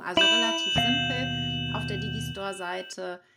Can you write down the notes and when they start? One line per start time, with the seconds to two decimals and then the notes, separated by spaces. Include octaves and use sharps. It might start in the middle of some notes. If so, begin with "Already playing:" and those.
0.17 E4 G6 E7 F#7
0.76 D#2 B2 F5